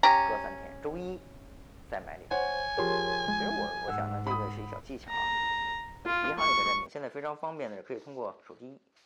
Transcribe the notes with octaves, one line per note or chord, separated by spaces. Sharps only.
C#4 G4 A#5
C5 C#5 F#5 G#5
F3 G4 G#4 A#4 C#5 C6
G#3
G#2 F#5 E6
B5 D#6
A#5
F4
C#6